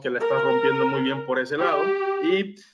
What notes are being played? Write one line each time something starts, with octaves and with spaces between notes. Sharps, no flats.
A#4
G4